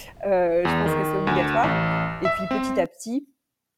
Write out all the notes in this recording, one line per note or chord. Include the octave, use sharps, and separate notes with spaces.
E2
D#3
D2
A1
E5
C4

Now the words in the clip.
je pense que c'est obligatoire. Et puis petit à petit,